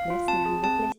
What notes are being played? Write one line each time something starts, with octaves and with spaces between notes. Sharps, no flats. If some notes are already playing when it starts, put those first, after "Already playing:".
Already playing: F5
F4
C4 A5
G#4
C4 A5